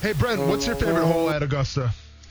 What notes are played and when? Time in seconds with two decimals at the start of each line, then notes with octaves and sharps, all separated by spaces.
0.37 C#3
0.86 E3